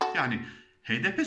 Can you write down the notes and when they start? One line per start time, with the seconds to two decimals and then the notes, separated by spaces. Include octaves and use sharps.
0.01 F#4 A4